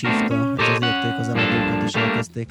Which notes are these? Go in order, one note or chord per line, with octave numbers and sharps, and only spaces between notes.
A3 B3 C4 D4 F#4 A#4
C#4
G4 A4 A#4 C5 C#5 D#5
C#4 F#5
G2 F3 A#3 C#4 D4 A4
G3 A3 A#3 D4 A4 A#4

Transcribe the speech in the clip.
hívta ez az érték az eladókat, és elkezdték